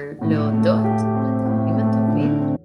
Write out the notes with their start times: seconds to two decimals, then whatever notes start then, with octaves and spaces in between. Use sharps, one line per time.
0.21 A2
0.53 A3
0.84 G4
1.15 C4
1.46 A2
1.77 A3
2.08 D3
2.39 C4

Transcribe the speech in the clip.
להודות על הדברים הטובים